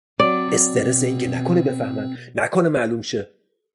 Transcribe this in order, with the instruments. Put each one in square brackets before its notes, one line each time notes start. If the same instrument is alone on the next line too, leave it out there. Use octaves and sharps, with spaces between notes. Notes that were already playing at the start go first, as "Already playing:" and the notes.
[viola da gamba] F#3 [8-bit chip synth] C4 [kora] D5
[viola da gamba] B2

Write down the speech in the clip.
استرس این که نکنه بفهمن نکنه معلوم شه.